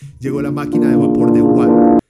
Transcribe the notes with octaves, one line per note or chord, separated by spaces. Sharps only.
C#3
E3 A#3 D4 F4
C#3
E3 A#3 D4 F4
C#3
E3 A#3 D4 F4
C#3
E3 A#3 D4 F4